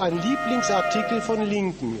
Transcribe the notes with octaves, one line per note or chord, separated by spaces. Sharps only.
D#5 F5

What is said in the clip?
ein Lieblingsartikel von Linken